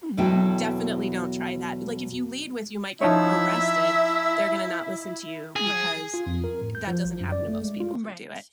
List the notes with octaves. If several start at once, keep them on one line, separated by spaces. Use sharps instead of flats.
E2 B2 F#3 E4 A4 G5
F3 D#4 E4 C#5 E5
G#4
F4
F2
A#4
A2
G6
F3
A1
F#2
D5
A3
G#3
F4